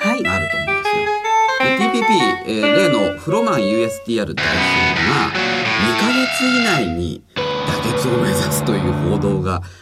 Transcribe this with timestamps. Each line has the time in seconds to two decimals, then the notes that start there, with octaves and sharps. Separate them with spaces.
0.01 D5
0.25 E5
0.50 E5
0.68 G4
0.85 G#4
1.06 G#4
1.24 A4
1.48 C5
1.60 C4
1.81 F#4
2.02 A4
2.20 F#4
2.63 D4
3.30 C#5
4.38 D2
4.53 F#2 B3
4.96 E2
5.35 A#2 F#3
5.65 A2
6.09 E5 F5
7.37 D2 B4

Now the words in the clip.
があると思うんですよ。は い、で、TPP、えー、例のフロマン USTR 代表が 2ヶ月以内に 妥結を目指すという報道が